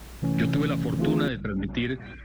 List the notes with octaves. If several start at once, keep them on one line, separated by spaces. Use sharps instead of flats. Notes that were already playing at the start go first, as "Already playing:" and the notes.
C3 E3 A3 C#4
E3 A3 C4 F4 G#4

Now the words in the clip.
Yo tuve la fortuna de transmitir